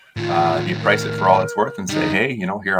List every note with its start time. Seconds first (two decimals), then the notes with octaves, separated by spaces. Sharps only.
0.17 A2 D#3 F4
0.82 A#4
1.89 D3 G3 D#4